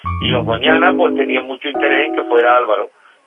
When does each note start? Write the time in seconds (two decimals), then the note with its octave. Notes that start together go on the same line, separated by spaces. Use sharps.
0.04 F2 C#6 D6
0.22 D#2 A2 D#3 E3
0.65 C4 D#4 G#4 A#4 D5
1.74 E4 F#4 D#5 F#5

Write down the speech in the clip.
y los Doñana pues tenían mucho interés en que fuera Álvaro.